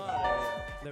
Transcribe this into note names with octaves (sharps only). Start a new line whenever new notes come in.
F#5
A#5
D5